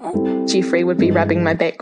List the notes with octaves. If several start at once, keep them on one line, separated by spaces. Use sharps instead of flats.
G3 C4 E4 A4
G2 E3 G#3